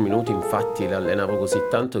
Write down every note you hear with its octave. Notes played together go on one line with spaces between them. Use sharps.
F4
G#4
A4
A#4
C5
C5
C5
B4